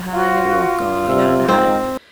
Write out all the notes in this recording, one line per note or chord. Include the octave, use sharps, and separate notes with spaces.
F4 F#4 C5 F5
C3 D5 E6
G#2 C4 A#4 D#5 G5